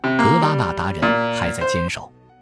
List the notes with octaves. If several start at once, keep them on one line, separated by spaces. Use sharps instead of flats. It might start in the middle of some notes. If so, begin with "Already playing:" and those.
C3
A#3
G3
A#2
C5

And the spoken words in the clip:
格拉纳达人还在坚守。